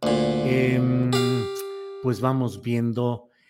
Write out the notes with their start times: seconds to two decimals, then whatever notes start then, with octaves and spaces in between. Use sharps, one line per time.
0.03 D2 A#2
1.13 G4 F5